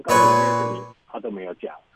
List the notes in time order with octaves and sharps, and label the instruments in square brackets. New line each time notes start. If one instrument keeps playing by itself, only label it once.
[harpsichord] A#2 B4 C#5 G#5